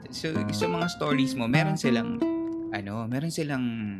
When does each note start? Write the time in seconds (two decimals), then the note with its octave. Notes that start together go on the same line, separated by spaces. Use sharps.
0.35 G#2
0.61 A4
0.81 F5
1.11 C4
1.54 D#3
1.84 A#3
2.22 E4